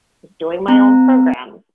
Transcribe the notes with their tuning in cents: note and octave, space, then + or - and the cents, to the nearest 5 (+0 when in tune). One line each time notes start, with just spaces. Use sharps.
C4 -30 A#5 -10